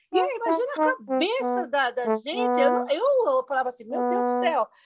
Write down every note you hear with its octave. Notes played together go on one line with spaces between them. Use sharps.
F#4
E4
D#4
C4
B3
A3
B3
B3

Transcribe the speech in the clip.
E aí, imagina a cabeça da, da gente. Eu, não, eu falava assim, meu Deus do céu.